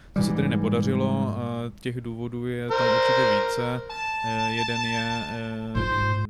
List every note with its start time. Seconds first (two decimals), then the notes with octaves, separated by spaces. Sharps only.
0.16 G#2 E3 G3
2.71 A#4 C5
3.90 A5
5.75 G#2 F4 C5